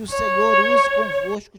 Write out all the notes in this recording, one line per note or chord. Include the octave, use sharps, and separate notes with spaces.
C#5